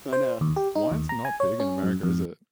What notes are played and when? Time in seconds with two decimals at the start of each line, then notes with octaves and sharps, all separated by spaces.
0.13 C5
0.41 D#2
0.56 G4
0.76 D#4
0.92 D#2
1.09 A#5
1.25 G#5
1.40 C#5
1.60 C#4
1.83 F#2
2.03 F2